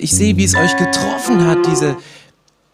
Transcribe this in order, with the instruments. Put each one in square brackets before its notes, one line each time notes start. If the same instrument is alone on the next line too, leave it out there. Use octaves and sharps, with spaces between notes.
[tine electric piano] F#2
[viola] C#4 [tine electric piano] F#5 B5 A6
[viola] F3 F4
[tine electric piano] F#4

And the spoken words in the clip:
Ich sehe, wie es euch getroffen hat, diese,